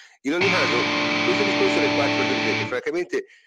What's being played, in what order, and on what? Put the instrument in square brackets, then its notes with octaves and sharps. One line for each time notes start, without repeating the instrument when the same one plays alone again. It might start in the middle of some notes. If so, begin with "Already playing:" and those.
[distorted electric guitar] A2 F3 [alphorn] D4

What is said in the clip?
In ogni caso, questo discorso del 4-3-3, che francamente